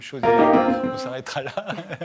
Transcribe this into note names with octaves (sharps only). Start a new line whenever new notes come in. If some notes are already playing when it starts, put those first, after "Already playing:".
A#3 F4 A#4
A#3 D#4 G4
A#3 C4 F4
C4
C4